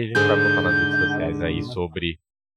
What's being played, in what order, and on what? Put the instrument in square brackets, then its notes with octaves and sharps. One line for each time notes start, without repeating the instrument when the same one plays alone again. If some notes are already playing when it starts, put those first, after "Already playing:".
[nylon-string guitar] G#2 D3 G#4 [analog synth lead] G6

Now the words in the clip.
a gente vai botar nas redes sociais aí sobre